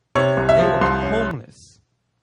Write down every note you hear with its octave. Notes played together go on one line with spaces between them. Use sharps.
C3 C#5
C2
E5
F3
C2 C6
C#4